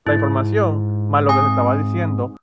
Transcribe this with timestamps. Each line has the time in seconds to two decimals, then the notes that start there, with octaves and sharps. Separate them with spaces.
0.07 G#2 E4
1.29 C4 G#5 D#6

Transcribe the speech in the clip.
la información más lo que se estaba diciendo,